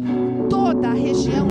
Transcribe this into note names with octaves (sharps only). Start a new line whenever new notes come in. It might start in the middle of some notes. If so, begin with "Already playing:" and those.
Already playing: B2
A3 C#4 F#4
B2
A3 C#4 F#4
B2
A3 C#4 F#4
B2
A3 C#4 F#4
C#2
C#3 G3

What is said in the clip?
toda a região